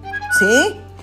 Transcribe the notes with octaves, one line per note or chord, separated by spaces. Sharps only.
G5
G#6
G#5
F#6